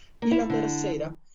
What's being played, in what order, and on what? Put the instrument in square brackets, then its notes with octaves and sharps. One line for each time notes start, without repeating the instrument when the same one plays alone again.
[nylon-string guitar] A#3
E4
A3
D3